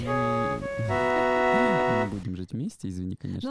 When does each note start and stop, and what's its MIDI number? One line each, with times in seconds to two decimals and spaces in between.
0.07 0.53 68
0.07 0.53 73
0.62 0.87 73
0.89 2.02 59
0.89 2.02 66
0.89 2.02 76
0.89 2.02 82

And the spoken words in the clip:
Мы... мы не будем жить вместе, извини, конечно.